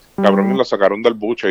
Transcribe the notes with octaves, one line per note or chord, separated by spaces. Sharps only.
G3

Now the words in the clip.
Cabrón, y lo sacaron del buche.